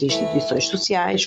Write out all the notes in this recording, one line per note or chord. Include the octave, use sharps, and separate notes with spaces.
E3 A3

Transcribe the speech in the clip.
de instituições sociais,